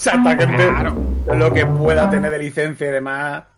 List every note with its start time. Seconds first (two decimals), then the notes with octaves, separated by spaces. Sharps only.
0.12 B3
0.38 C3
0.54 B2
0.69 A#1
0.81 D#2
0.97 C2
1.30 B2
1.51 F#2
1.63 D3
1.85 D#2
2.01 G3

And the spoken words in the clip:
O sea, esta gente Claro. lo que pueda tener de licencia y demás.